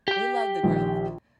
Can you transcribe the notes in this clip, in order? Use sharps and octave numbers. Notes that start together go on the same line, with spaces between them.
G4 G5
A#1 D#3